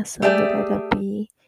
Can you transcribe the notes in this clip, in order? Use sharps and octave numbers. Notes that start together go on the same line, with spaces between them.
A3 G4 G#4 D5 E5